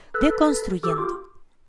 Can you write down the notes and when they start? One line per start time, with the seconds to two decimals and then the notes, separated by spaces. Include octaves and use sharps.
0.14 A4 B4
0.83 G4 A4
0.98 F4 G4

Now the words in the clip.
deconstruyendo.